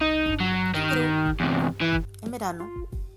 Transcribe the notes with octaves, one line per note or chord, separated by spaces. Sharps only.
D#4
F#3
D#3
E2 C3
E3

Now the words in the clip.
En Perú, en verano,